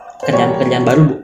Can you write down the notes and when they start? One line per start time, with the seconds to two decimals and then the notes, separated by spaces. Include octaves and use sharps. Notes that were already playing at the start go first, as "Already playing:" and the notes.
0.23 C5
0.33 A2 E3 G3 A#3 C#5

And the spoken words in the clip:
pekerjaan-pekerjaan baru bu,